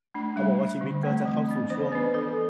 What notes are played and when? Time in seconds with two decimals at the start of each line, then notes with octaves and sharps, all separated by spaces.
0.14 A3 D4
0.36 G3 E5
0.59 D4
0.81 D3
1.03 A3 C4
1.25 E3
1.48 B3 D4
1.70 E3 C5
1.92 B3 B4
1.95 D4
2.14 E3 A4